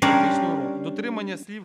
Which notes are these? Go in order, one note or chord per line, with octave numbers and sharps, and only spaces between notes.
G3 C#4 D4 A#4 C5 D5